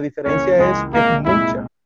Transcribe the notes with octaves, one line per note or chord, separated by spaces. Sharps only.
C#2 C#3 E3 A#3 C#4
C#2 C#3 E3 G#3 A#3
C2 A#2 G#3 A#3
C2 A#2 G#3 E4